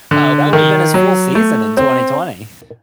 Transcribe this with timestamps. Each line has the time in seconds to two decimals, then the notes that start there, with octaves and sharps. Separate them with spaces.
0.11 D3
0.53 D#3
0.94 F#3
1.35 A3
1.77 C4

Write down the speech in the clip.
Uh, that would have been his full season in 2020.